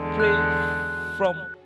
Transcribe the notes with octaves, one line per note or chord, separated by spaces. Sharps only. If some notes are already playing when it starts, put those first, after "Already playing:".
Already playing: E2 D3 G#3
F#6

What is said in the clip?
pray from